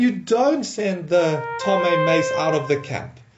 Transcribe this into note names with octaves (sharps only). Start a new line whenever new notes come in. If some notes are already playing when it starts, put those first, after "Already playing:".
A#4
C5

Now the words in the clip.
you don't send the Tome Mace out of the camp.